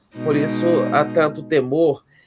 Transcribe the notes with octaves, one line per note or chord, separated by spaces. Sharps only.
B2 G#3 D#4